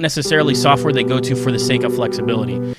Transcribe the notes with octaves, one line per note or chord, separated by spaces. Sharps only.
G3
B2
B2
B3
G3
B2
B2
B3
G3
B2
B2
B3
G3
B2
B2
B3